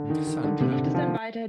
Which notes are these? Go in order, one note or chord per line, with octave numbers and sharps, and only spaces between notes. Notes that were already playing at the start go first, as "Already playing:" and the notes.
Already playing: D3
D#3
D#3
D3
C3
D3
D#3
F3